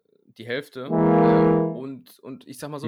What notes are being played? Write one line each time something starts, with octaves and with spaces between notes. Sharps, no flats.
E3 G#3 A#3